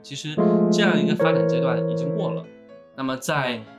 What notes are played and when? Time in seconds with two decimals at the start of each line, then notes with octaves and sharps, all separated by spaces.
0.37 F3 G#3 A3 F4
1.20 E3 A#4 C5 C#5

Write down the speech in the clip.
其实这样一个发展阶段已经过了。那么在